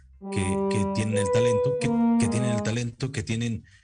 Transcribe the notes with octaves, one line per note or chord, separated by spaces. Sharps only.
G3
B4
A#3
G#3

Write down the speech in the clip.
que, tienen el talento, que, tienen el talento, que tienen